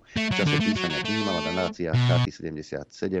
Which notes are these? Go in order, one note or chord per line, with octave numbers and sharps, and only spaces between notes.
A3
F#3
D3
A3
F#3
F#3
A3
B2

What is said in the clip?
V čase písania knihy mala nadácia Charty 77